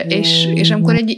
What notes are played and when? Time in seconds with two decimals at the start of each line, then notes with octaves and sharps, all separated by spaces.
0.03 E3
0.79 E3